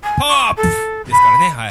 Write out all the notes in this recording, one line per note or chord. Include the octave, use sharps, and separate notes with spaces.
G#5
C#6
A4
B5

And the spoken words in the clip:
パワーアップですからね。はい。